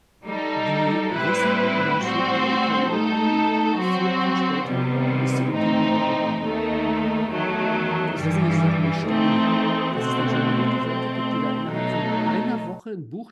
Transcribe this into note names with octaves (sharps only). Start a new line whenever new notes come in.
G3 D#4 A4
A2 G3 C4 E4 B4
A2 G3 C4 F#4 C5
B2 A3 D#4 A4
F#3 C4 F#4
C3 D#3 G3 B3
A2 E3 A3 C4 D#4
D#2 D#3 A3 D#4
E2 D#3 F#3 A3
G2 E3 G3
E3 A3 C4 D#4
B2 A3 C4 F#4
B2 A3 C4
B2 F#3 A3 D#4 A4